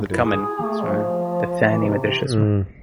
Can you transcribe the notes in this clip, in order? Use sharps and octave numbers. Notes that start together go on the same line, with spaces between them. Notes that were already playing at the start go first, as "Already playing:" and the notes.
E4
G#4
G#4
A3
F3
E3
C3
C3